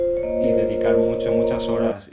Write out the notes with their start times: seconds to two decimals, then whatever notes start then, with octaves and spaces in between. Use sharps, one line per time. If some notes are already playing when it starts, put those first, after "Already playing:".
Already playing: F4 C5
0.17 C#5
0.23 A#3 D#5
0.44 A#4
0.53 F4 C5
0.84 F4 A#4
1.06 D#5
1.14 F4 C#5
1.44 A#3 C#5
1.74 A#3